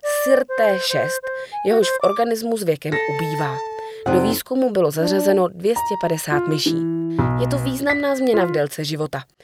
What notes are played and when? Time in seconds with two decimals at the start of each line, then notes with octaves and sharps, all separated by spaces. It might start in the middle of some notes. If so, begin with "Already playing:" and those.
0.03 D5
0.49 C5
0.89 C5
1.23 C5
1.52 G#5
1.69 F#4
1.81 C5
2.01 D6
2.92 A4 A5 A#6
4.06 F2 C3 D#4 D5 F#5
5.01 D4
5.76 A#5
6.32 F4
6.66 E3
7.19 B1
7.89 B6
8.34 F4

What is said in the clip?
SIRT6, jehož v organismu s věkem ubývá. Do výzkumu bylo zařazeno 250 myší. Je to významná změna v délce života.